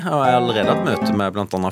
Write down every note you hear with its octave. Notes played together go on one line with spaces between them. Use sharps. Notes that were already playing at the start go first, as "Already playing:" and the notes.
F3 F#5
G3 C#5 A5
F#2 E3 A3 C4 G4 D#5
G4 G#4 C5 C#5
A3 C4 A5